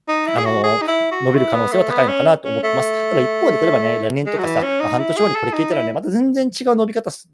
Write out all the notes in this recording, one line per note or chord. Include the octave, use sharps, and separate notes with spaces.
D#4
E4
G#4
F#4
G#4
D#4
E4
F#4
E4
B3
A3
B3
C#4
C#4
A3
G#3
F#3
E3
C#4
D#4
E4
G#4
A4
D#4
E4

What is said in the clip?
あの伸びる可能性は高いのかなと思ってます。ただ一方で、例えばね、来年とかさ、まあ、半年後にこれ聞いたらね、また全然違う伸び方、